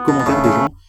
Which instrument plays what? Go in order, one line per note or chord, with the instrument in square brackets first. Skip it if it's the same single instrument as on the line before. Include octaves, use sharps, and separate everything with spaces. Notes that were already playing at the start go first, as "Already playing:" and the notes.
Already playing: [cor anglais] B3
[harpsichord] B2
B2
[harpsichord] C#3 [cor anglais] A3
[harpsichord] C#3